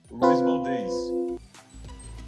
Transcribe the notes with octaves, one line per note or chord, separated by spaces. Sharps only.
C4 F4 B4